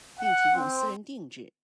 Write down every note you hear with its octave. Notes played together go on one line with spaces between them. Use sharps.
F#5
C4